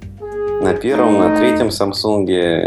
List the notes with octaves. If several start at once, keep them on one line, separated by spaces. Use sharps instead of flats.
G#4
A3 D#4